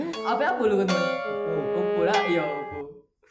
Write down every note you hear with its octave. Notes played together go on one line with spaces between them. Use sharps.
A3 C#5
B3
C4 C#5 D5 F5
G#3
G4 G#4